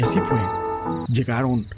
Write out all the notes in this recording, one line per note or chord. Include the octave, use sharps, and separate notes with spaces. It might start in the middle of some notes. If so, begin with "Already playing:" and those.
F#2 E3 G#3 B3 A4
A4
A4
E3 B3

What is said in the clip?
así fue. Llegaron